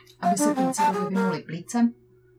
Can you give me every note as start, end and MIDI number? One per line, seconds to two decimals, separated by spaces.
0.24 0.32 77
0.38 0.54 62
0.55 0.71 60
0.77 0.92 81
0.93 1.08 68
1.14 1.32 70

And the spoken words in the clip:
aby se týnce do vyvinuly plíce,